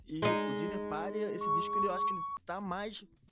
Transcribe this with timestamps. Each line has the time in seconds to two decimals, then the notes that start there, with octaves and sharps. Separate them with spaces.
0.22 G#3 D#4
1.41 C#6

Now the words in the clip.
E o Dinner Party, esse disco, ele, eu acho que ele tá mais...